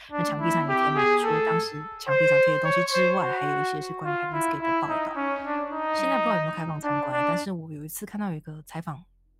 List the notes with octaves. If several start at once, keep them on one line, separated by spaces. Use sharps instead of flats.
D4
E4
G4
G#4
A4
C5
C#5
C5
F#4
F4
E4
E4
D#4
C#4
D4
D#4
D4
D4